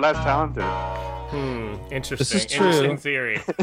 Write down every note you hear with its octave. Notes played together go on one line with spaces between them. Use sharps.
B1 D#3
F#2 A#4 D5
F#3 C#4 D#4 G#4 A#4